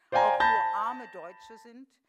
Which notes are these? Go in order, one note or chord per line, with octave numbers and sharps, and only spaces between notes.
C5 D5 F5 G5 G#5 A#5
A5 B5 G6 A6 A#6